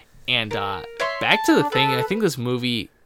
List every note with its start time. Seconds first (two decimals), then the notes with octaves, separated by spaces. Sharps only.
0.51 A#4
1.00 C#5 E5 C6
1.31 A5
1.58 D4
1.72 A4 B4